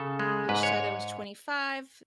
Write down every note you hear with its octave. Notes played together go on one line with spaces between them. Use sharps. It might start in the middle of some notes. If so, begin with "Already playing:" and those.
Already playing: C#3 A4
G#3
G#2 B4
C#5